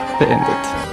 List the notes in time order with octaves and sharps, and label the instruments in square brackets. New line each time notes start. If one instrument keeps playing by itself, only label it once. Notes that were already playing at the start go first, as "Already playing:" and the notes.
Already playing: [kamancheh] C4 [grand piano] G5 A5
[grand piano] A#5
A5
G#5 A#5
[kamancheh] C#4 [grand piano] G#5 A#5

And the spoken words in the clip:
beendet.